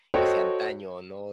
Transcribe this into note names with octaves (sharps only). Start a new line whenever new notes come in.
F#4 A4 C5 C#5 D#5 G5